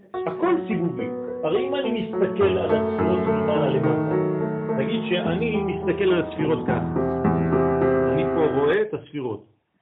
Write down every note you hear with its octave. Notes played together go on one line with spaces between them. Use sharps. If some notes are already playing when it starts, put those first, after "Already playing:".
F#4
F#3
F#4
B3
B4
F#4
A3
F#3
F#2
A3
F#2
A3
D#3
D#3
F#3
A3
A3
A3
E2
G3
G3
D#4
B2
E2
C3
E2
C3
C3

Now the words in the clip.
הכל סיבובי. הרי אם אני מסתכל על הספירות ממעלה למטה, נגיד שאני מסתכל על הספירות ככה, אני פה רואה את הספירות,